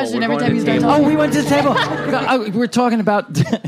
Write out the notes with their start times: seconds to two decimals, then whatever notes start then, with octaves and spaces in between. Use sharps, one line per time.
0.16 C#4 F#4 A4
0.42 F3 D4 G#4 B4
0.65 G1 B2 A#3 B4
1.05 E4 A4 A#4 C#5 A5 A#5
1.51 B2 D6
1.84 A4 B4 C5 D5 A5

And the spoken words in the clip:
the question We're every going time to you start table. talking. Oh, we went to the table. Oh, we're talking about.